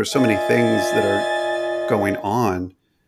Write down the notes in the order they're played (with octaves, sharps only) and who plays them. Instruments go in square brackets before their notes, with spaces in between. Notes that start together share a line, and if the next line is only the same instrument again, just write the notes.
[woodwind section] A#2 F4 [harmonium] D#5 [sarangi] E5 [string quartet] G#5 A6